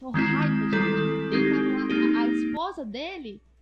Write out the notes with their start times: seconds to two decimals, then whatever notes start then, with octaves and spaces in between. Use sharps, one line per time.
0.14 D#3 G#3 C4 E4
0.72 D#3 G3 C4 E4 A4
1.32 G#3 C4 D#4 G4
1.90 A#3 D#4 G4